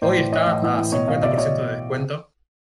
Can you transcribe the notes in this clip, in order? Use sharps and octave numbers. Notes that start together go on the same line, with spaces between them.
A2 C5 D5
E3
E3 C#5 D#5
A2
E3
A2
B2 C#5 D#5
B2 D#5 F5
B2 D5 E5
B2 C#5 D#5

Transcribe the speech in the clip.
Hoy está a 50% de descuento